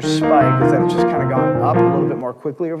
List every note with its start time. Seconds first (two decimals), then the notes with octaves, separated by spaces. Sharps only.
0.03 D#3
0.21 A#3 D#4
0.41 C3
0.60 D#3 A#3 F4
0.78 F3
0.98 A#3 F4
1.17 C3
1.35 D#3 C4
1.55 A#2
1.74 F3 A#3 F4
1.93 D#3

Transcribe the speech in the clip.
spike, is that it's just kind of gone up a little bit more quickly over